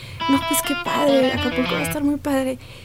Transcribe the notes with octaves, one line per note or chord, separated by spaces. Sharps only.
E4
E4
F4
E4
A#3
C4
D4
E3
F3
E3